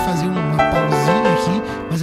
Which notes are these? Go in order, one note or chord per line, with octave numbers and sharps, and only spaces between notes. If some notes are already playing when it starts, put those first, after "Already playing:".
Already playing: E2 F#3 F#5 A5
D3
A3
D3 E5 G5
C5 E5
A3
F#4 A4
A3
A4 C5
B3 A4 C5
G2
G2